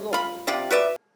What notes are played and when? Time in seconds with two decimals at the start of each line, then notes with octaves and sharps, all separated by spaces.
0.13 F4 B5
0.47 C3 F4 G4 D5
0.71 F#4 B4 D5 E5